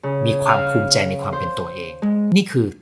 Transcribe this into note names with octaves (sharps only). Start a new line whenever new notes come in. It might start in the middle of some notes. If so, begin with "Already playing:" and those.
C#3
F5
C5
G#3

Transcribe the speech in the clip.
มีความภูมิใจในความเป็นตัวเองนี่คือ